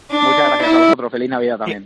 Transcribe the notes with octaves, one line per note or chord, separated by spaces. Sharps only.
D4
E4